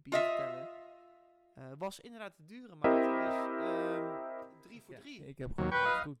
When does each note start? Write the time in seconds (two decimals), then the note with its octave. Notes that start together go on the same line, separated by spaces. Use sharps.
0.12 F4 D#5 E5
2.84 C4 E4 G4 A#4 D#5 E5
5.58 D#2 F#3
5.72 B4 G5 C#6
5.85 D#5 F5